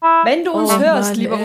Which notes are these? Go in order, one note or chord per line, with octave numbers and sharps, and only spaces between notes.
E4
A3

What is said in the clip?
Wenn du uns Oh hörst, Mann, lieber ey.